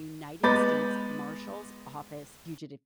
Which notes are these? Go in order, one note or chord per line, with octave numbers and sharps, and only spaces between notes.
G#3 B3 B5 D6 G6 A6